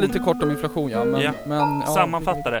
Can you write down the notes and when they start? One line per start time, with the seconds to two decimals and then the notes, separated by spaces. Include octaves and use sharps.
0.09 B3
0.40 A4 C#5
0.93 G#3 A#4
1.27 D#5 E5
1.58 B4 A5 A#5
2.28 F5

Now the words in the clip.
lite kort om inflation ja, men, Ja. men ja, Sammanfatta det.